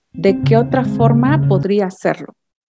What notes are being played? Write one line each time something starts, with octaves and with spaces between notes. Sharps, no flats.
C4
C4
C#3
C4
C4
G#3
C#3
A#3
C#3
C#3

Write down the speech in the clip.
de qué otra forma podría hacerlo.